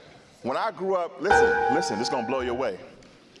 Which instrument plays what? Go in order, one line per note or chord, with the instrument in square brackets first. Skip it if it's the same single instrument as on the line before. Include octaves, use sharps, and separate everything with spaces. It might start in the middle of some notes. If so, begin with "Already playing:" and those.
[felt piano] A#4 G5 G#5 F#6 G6